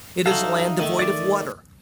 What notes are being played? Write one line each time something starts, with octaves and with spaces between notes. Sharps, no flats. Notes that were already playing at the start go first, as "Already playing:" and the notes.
F#3 D#4 A4 E5 F5
D#3 A3
D5 D6